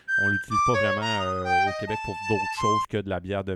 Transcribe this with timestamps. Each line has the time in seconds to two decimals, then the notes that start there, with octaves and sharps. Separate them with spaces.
0.08 G6
0.51 D6
0.74 C#5
1.01 A#5
1.19 D#6
1.44 G5
1.66 D#5
1.87 A5
2.57 C6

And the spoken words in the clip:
On l'utilise pas vraiment euh, au Québec pour d'autres choses que de la bière de